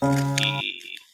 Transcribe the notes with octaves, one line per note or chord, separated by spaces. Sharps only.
C#3